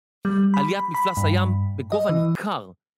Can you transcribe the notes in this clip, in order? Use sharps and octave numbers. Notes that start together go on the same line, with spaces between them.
G3
B5
B5
G2
D#5
E3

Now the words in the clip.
עליית מפלס הים בגובה ניכר